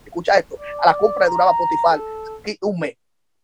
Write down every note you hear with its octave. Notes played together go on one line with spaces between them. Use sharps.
D5
A#5
A4